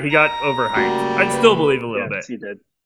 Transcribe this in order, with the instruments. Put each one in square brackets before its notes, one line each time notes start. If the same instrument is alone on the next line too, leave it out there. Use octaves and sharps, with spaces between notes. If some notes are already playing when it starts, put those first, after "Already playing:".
[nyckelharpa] A#5
[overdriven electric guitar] C#3 A#3 [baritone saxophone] G3 [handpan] A3 F#4
[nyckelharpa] B4 B5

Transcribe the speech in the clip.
He got overhyped. I still believe a little Yes, bit, he did.